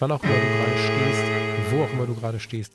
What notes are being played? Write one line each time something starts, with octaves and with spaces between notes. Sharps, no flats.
A2 G#4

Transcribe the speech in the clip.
wann auch immer du gerade stehst und wo auch immer du gerade stehst.